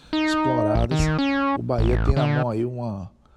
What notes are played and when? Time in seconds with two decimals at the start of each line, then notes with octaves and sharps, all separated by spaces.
0.13 D#4
0.75 A#1
0.91 D#3
1.19 C#4
1.79 A1
2.16 D3